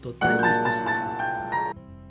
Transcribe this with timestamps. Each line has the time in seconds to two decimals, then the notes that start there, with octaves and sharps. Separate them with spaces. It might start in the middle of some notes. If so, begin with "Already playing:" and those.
0.21 A#1 A#2 F#3 A#3 D4 F#5 F#6
0.39 G6
0.43 A5 A6
0.65 A5 A6
0.86 A5 A6
1.19 G5 G6
1.52 A#5 A#6